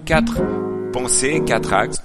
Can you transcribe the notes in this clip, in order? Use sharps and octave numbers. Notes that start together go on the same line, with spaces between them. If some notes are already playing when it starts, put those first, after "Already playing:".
Already playing: F#2 D#3
A#3
G#2 F#3 G#3 C4 F#4 C5
F1 D#2 D#3 F#3 A#3